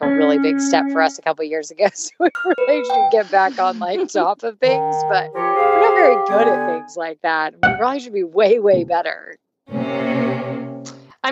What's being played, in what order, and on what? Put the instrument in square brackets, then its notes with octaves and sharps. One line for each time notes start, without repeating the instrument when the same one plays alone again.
[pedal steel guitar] C#4
[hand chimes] F6
B4
G5
[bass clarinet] D#3
[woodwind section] F3 A#4 C#5 [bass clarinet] G4
[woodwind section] G#4 C5 F5
D3 B3 G#5
[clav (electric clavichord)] F#5
[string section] C3 A#3 C#4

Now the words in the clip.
a really big step for us a couple years ago so we really should get back on like top of things. But we're not very good at things like that. We probably should be way, way better. I